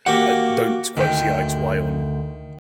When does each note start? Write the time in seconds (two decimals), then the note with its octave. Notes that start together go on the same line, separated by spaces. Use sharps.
0.06 A#3 F#4 G4 F#5
0.97 D2 D#3 G5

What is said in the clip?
I don't quite see eye to eye on